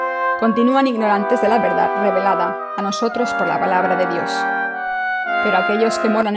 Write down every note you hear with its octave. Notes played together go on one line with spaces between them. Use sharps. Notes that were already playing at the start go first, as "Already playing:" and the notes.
Already playing: C4 F4 C5
C#5
B3 E4 G4
E5
D#5
G3 A#3 C#4 F5
F#5
G5
F#5
G#3 C4 F4 F5
E5